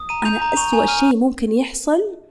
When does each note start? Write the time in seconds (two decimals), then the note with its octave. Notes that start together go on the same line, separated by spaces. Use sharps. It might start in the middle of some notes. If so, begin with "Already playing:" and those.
Already playing: D#6
0.09 A#5 D#7
0.25 G6 F7
0.42 A#5
0.57 C#6 F7
0.73 G#5 F7
0.88 F6 D#7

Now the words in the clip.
أنا أسوأ شيء ممكن يحصل